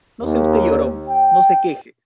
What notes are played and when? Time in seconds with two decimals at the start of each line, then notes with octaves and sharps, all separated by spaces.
0.22 D#2
1.08 G5